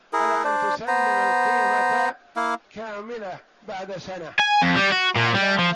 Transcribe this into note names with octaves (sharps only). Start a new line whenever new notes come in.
E4 G#4 A#4
D4 C5 D5
B3 C5 A#5
A#3 E4 F5
G#5
F2
G3
F#4
A#2
G3
F3